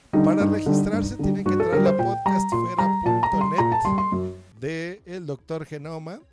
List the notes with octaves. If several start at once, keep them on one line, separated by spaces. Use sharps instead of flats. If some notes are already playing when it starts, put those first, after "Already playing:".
D3 G3 D#4
G2
D3 G3
G2
D3 G3
G2 F#4
A4
D3 G3 A#4
C5
A#2 G5
G3 A#5
A#2 C6
G3 A#5
A#2 A5
A#5
G3
C6
A#2 A#5
A5
G3 C6
C6
F#2